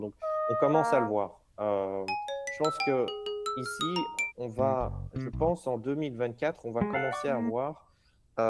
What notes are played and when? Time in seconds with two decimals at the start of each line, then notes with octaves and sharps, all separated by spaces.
0.23 D#5
0.73 A#3
2.08 G#5
2.28 C#5
2.47 B6
2.65 E6
2.80 G5
3.08 G#4
3.26 G#4
3.46 E6
3.66 F6
3.81 D#6
3.96 A#5
4.19 D7
4.59 A2
4.81 F#1
5.16 C3
5.33 B1
6.81 G#3
6.93 A4 F5 F#5 A5
7.11 D5 F#5 C#6 D6
7.28 A#3